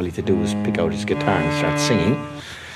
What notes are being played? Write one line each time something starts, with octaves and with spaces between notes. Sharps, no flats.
G#2
D3